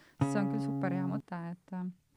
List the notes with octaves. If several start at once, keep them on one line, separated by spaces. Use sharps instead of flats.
C#3